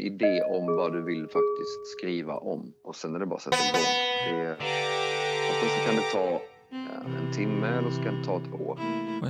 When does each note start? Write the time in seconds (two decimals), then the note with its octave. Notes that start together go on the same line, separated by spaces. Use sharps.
0.23 D#5
0.68 G#4
1.35 G#4
3.52 B3
3.74 B3
4.60 D3 G4 A4 B4 F5 F#5 A#5 D6
6.72 C4
7.04 C3 E3
8.78 A3 A#3 E4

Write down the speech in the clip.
idé om vad du vill faktiskt skriva om. Och sen är det bara att sätta igång. Det, och sen så kan det ta eh, en timme eller så kan det ta ett år.